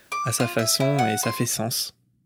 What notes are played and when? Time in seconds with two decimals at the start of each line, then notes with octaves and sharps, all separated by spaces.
0.12 D6
0.40 F4
0.59 E5
0.80 E4
0.99 F#5
1.23 C6